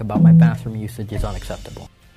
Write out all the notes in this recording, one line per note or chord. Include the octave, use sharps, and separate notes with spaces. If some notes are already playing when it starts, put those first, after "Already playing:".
E3